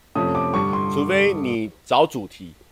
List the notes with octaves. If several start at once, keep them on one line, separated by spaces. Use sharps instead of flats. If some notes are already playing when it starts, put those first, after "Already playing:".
F2 C3 F3 A3 C#4 D#6
D6
G2 D3 G3 C#6
C6